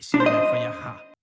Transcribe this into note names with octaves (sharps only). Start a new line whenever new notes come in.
D4
C5
D#5